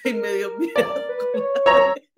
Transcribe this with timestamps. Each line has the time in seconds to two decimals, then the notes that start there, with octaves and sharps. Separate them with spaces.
0.05 A#4
0.76 D5
1.09 B4
1.34 C#5
1.66 C#5 A#5 E6